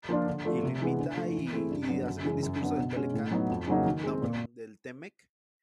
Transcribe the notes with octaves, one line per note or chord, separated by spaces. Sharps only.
F3 A#3 D4 F4
D3
F3 A3 D4
C3
E3 G#3 B3
D3
F3 A3
E3
A3 C4 E4 G#4
G2
D3 F#3 B3
F#2
C#3 E3 G#3
F#2
D3 F#3 B3 D4
B2
G#3 C#4
A2
F#3 B3 D#4
F2
C#3 F#3 A#3 D#4
D#3
G#3 C4
A#2